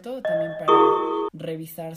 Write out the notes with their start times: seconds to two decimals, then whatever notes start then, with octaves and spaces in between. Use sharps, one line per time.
0.25 D#5
0.68 E4 F#4 G#4 A#4 C#6 D#6